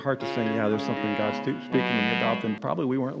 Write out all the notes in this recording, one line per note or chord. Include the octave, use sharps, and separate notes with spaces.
C#3 F4
C#4
C#3 G#3
D#4
B3
B3
B2 F#3
F#3
G#3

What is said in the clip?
heart to saying, yeah, there's something God's speaking to me about, then probably we weren't